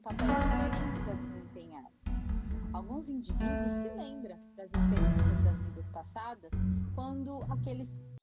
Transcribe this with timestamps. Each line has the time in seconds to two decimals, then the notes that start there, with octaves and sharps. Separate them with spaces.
0.10 A3
0.19 B3
0.28 C#4
0.41 C#4
0.51 B3
0.73 C#4
0.95 B3
2.06 B3
2.29 A3
2.51 A3
3.29 B3
3.40 A3
4.74 F#3
4.96 E3
5.19 F#2
6.52 F#2
7.41 B2